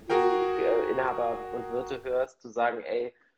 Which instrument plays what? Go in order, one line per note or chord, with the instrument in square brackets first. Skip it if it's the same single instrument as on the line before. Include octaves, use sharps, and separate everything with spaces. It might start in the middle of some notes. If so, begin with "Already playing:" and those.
[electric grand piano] F#4 G#4 A#4 G5